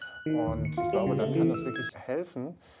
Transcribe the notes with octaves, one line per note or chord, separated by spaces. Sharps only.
F#6
D#3
D#2
C#7
F4
G3
C#3
A3
E3
E6
G#6